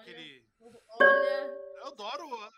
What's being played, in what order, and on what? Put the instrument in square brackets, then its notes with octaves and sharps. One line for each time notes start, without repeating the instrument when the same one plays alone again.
[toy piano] G4 C#5 D5